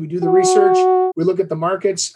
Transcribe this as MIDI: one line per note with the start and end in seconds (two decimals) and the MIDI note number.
0.23 1.10 66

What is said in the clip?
We do the research. We look at the markets.